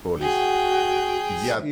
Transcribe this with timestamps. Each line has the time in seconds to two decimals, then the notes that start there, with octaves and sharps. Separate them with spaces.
0.19 F#4 G#4 G5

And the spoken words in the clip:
πόλεις. Ναι. Γιατί